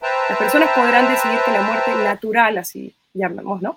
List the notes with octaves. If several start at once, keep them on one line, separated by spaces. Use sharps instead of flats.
B4 C5 E5 G5 A5 A#5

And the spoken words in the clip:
Las personas podrán decidir que la muerte natural, así llamamos, ¿no?